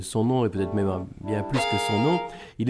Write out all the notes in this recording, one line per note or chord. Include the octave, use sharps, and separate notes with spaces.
G3 A3
G3 D4 E4
G#4 A#4 F5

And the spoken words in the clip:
son nom et peut-être même bien plus que son nom, il